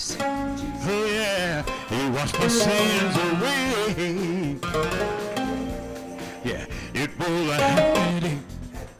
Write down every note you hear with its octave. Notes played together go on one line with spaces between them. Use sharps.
C#4
C4
C4
A#3
G#3
F#3
F#3
F3
F3
D#3
F3
F#3
G#3
C4
C#4
D#4
C4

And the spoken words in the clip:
oh yeah, He washed my sins away. Yeah, it was a.